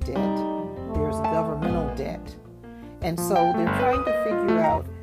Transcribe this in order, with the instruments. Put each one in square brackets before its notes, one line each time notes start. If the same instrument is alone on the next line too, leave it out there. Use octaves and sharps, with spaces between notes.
[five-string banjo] G3 [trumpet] D#4
[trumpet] A3
[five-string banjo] A5
G#3 B3
[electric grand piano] F3
G5
A3
G1
B4
D#6
D#5
F4
A3
A#5